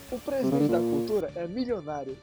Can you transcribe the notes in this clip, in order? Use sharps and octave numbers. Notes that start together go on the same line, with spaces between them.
C3
C#3
D3
A#2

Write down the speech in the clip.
O presidente da cultura é milionário.